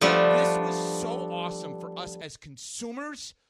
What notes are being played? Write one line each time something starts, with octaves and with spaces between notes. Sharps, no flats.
F3 G3 A3 B3 D4